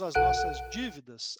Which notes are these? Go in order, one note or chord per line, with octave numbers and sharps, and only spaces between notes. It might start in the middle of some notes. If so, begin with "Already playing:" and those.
B1 A4 F#5 F#6 D7